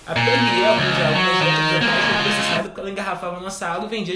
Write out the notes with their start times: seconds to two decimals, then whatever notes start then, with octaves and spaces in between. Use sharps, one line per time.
0.16 A#2
0.77 C#2
1.15 F#3
1.41 D#3
1.81 G#3 A#3
2.16 G#3 F4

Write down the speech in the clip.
A PRE, alguns, algumas décadas atrás, foi processada porque ela engarrafava nossa água e vendia